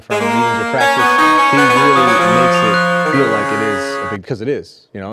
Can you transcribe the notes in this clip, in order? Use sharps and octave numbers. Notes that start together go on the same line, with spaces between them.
G#3
A#3 A#5
A#5
A#5
C#4 G#6
B3 C#6
D#4 C#6
C#4 C#7
B3 F#6
B3
C#4 B5
F3 D#6
F#3
F3 D#6
D#6
F7
F#6
F#6
D#3
C#3 B6
B6
B6
B6
F#6